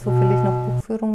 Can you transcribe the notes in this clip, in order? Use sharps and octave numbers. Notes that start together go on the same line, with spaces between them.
B2